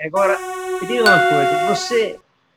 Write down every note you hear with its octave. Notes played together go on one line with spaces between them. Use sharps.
F#4
F5 F#6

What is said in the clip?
Agora, me diga uma coisa: você,